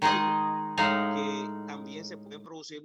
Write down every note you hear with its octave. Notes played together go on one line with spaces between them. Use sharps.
D#3 G#3 D#4 G#4 D#5
A2 G#3 D#4 F5